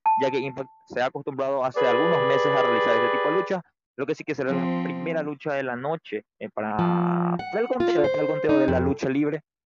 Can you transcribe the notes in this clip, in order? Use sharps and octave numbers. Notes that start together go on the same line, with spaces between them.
A5
G4 G#4 B4 D5
F3 C4
F3
F#5
F4
C5
D#4
F2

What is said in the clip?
ya que Impact se ha acostumbrado hace algunos meses a realizar este tipo de lucha, lo que sí que será la primera lucha de la noche eh, para, para, el conteo, para el conteo de la lucha libre.